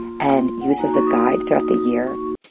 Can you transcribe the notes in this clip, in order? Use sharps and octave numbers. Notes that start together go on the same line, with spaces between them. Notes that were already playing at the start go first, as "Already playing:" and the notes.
Already playing: A#3 F4 C6
F#5
G#5
A#3 D#4 F#4 A#5
C#6
D#6
C#6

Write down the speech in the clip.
and use as a guide throughout the year.